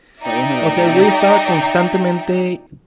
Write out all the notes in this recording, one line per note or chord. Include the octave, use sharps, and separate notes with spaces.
D#4 D5 E5 G5 A#5